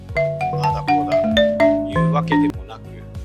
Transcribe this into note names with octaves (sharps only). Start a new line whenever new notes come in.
D3 E5
F#5
D3
A5
D4 F#5
E5
A3
D5
D4 E5
E3
D4